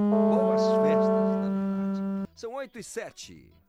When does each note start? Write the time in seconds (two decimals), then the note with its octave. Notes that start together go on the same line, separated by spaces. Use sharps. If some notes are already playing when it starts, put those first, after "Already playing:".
Already playing: G#3
0.12 A3
0.42 G3